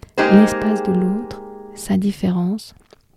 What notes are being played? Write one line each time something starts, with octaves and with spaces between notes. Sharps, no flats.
G#3 A#3 D#4 G4 G#4 C5